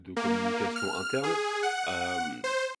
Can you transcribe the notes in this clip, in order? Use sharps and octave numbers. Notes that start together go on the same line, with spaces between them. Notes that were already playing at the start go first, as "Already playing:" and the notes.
A#3
F6
G#4
F#5
C5